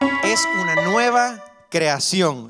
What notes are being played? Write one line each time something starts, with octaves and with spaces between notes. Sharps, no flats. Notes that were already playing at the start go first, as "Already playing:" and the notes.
C#4 B5
E4
D5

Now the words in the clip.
es una nueva creación.